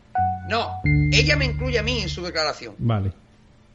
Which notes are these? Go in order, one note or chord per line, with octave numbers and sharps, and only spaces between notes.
F#2 F#5
G#1 D2 D3 C7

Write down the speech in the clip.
No, ella me incluye a mí en su declaración, Vale.